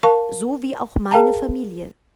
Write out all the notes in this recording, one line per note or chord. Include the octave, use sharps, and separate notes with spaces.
A#4 F5 A5 C#6
G#4 A#4 F5 G5 A5 A#5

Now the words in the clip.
so wie auch meine Familie.